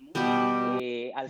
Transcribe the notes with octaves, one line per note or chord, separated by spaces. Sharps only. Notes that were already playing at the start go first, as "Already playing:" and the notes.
B2 G3 B3